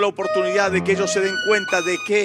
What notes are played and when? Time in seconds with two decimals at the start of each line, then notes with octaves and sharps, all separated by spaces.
0.22 D#5
0.67 F2
0.97 D#5
1.25 F#6
1.68 D#6